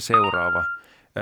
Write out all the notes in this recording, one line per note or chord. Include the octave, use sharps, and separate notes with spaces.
D#6
A#5
F6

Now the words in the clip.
seuraava